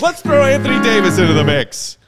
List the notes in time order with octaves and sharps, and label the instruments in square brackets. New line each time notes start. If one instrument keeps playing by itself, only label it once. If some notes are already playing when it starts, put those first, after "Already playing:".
[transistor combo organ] G#2 [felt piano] F3
[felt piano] D#3 [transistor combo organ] G#3 C#4 F4
[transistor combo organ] G#2 [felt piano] D#3
[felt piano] A#2
C#3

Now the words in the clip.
Let's throw Anthony Davis into the mix.